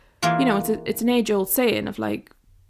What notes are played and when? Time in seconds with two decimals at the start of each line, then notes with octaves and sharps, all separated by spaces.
0.22 E3 A#3 F4 G#4 D5